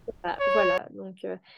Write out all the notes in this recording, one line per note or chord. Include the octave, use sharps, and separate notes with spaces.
C#5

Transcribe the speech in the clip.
Voilà, donc euh,